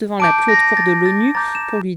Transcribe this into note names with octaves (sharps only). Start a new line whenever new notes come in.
A5 D6 G6 D7
A#6
A6
A6
A#5 D6 G6 A6
E7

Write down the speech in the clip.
devant la plus haute cour de l'ONU pour lui